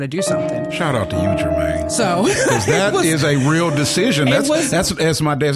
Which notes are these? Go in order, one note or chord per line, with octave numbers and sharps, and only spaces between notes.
D5
D#2 D3 F3 D#5
D#2 D3 F3 D#5
E5
D#5
E5
D#5
D#5
C#2 C3 D#3 D5
C#2 C3 D#3
D#2 C#3 E3 D5
C#5
D5
D#2 C#3 E3 C5